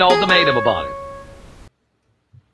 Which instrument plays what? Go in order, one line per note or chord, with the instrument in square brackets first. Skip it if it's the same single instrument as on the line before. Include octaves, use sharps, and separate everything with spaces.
[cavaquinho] G#4
C#5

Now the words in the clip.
ultimatum about it.